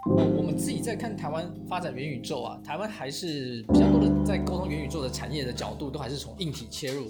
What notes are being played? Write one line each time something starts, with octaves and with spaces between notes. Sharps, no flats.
G#1 G#2 F3 C4 G4
D2 D3 G3 B3 D4